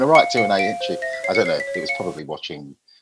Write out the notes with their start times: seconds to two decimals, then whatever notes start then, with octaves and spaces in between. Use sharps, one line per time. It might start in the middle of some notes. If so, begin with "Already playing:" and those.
0.15 F5 C#7
0.37 F5 C#7
0.59 F5 D7
0.80 C5
1.02 E5 A#6
1.13 B6
1.23 C#5 C7
1.35 C#7
1.46 C#5 C7
1.60 B6
1.67 C#5
1.74 B6
1.89 F5 C#7